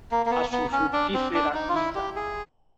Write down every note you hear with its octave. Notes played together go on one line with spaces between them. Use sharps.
A#3
A#3
B3
B3
C#4
D4
C4
D4
D#4
F4
E4
G4
G#4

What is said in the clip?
a su fructífera vida,